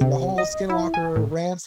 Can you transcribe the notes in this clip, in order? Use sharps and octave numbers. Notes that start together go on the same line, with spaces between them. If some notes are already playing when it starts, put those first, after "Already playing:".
C3
D#5
E4
G#5
A2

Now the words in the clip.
and the whole Skinwalker Ranch